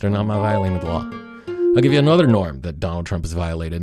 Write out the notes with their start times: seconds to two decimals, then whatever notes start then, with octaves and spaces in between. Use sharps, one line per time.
0.06 F#2
0.34 D4
0.50 C#5
0.66 C#4
0.85 A#3
1.12 A#3
1.47 F4
1.88 G#3
2.10 C4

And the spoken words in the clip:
they're not my violating the law. I'll give you another norm that Donald Trump has violated.